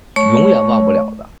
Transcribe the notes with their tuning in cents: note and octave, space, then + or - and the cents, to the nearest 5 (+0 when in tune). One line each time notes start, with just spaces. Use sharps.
A3 -25 C#5 +0 C#6 +5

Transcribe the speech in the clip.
永远忘不了的。